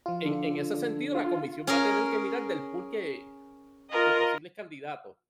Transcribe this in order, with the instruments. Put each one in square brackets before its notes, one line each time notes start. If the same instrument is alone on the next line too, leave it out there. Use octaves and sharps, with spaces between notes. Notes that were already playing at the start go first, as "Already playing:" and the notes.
[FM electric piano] F3 F4
[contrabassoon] D3
D3
[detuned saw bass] F4
[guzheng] C#4 G#4 A#4
[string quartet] F4 A#4 D#5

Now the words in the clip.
en, en ese sentido, la comisión va a tener que mirar del pool que, de posibles candidatos.